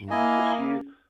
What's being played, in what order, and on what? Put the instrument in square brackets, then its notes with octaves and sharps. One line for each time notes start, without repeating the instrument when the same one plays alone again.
[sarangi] A#3 [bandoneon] E4 D#5 G#5